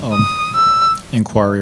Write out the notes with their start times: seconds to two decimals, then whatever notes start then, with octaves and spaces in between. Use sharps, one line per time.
0.12 D#6
0.55 E6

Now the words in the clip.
um, inquiry